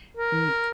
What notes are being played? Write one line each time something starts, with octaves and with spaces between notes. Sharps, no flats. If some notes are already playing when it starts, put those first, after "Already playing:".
A#4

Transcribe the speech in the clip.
mm,.